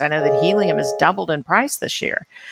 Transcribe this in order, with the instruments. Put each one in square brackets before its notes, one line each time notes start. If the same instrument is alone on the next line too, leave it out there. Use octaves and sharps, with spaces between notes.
[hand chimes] G#4 A4 C#5 D#5 F5 G#5